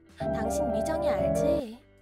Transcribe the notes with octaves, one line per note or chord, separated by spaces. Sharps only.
D2 C#3 G3 A#3 E5 G5
D5 F5
F5
E5 G5
D5 F5
C#2 C#3 E3 C#5 E5
A#4 D5